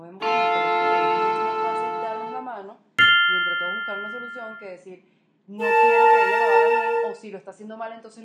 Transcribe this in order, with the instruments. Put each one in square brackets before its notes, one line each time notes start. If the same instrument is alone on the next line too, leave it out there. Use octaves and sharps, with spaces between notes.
[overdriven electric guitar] F4 [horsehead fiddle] A4
[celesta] F6 A6 C7 F7 G7
[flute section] A#4 A5